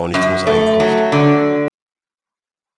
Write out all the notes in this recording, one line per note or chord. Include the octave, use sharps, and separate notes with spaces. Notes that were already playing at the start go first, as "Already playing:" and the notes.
F#2
A3
F#3
D3